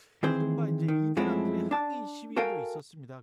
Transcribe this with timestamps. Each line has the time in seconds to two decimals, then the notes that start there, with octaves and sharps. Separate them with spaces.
0.23 D#3 E3 C4 G#4 C5
0.88 D#3
1.17 F#2 F3 G#3 A3 C4 E4
1.71 D4 A5
2.36 F#4 A4 A#4 F5 G5 G#5